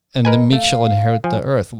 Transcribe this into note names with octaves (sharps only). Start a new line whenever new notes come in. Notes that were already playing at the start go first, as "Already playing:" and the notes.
A#4 B4 D#5 G#5
A3 F5
F3 G#5